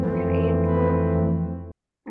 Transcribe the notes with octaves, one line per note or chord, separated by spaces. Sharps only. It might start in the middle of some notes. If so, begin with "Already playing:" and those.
Already playing: F2 E3 A3 C4
B4